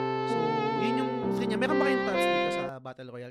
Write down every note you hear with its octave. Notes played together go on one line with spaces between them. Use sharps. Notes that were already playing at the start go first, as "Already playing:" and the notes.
Already playing: C3 A4
A#3
C3
C2
C4 G4
F4 C5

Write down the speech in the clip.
So, yun yung sa kanya. Meron ba kayong thoughts dito sa Battle Royale?